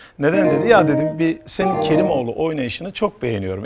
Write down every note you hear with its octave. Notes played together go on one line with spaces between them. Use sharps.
D#4
G#2 D#3 F4
D#4
G4
G2 D#3 F4
F4
D#4